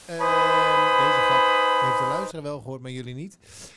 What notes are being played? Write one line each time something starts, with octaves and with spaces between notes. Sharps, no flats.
D#4 B4 C5 G#5 B5 D#6